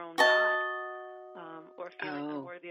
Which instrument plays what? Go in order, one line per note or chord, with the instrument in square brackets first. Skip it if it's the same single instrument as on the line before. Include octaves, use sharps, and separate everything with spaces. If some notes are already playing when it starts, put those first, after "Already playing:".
[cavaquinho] F#4 D#5 A5